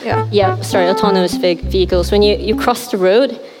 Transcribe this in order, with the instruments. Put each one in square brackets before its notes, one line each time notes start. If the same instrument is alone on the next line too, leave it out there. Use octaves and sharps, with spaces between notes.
[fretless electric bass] A2 [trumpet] A4
[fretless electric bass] A2 [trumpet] F#4
[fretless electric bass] C4 [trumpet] A4
[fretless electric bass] F#3
C4
C2
C2
C#4
C#4